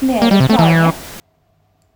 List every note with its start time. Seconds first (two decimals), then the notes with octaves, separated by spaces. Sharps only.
0.22 A#3
0.31 G3
0.40 C3
0.50 A3
0.59 E3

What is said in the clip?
Mer klarhet.